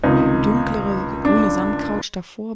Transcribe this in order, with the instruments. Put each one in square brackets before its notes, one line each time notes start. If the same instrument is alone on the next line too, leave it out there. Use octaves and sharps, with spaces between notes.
[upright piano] C#2 C3 D#3 [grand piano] D#4
[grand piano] D4